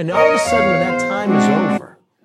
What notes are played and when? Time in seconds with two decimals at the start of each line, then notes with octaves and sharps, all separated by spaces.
0.13 A#4 C#5 D#5
0.49 E2 C#5 F5
0.92 C5
1.25 G#3 C4 D4 F#4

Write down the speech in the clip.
And all of a sudden when that time is over,